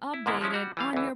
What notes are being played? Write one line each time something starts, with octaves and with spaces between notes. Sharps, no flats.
E4
G#2 B2 D3 A#3 B3 E4
F3 G#3 C#4 E4
G3 F#4
E3 G3 F5
D2 E3